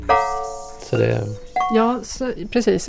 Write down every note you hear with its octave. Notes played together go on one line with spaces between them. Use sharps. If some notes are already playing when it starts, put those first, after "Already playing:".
A4 C#5 F5 F#5 A#5 D6
B4
F#5 C#6